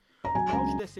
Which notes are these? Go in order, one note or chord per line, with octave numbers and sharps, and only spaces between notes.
A#5
F#3 G#5
C#2 A#5